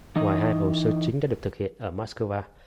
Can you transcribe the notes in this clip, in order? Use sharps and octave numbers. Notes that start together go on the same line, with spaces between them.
E3 D#4 D#5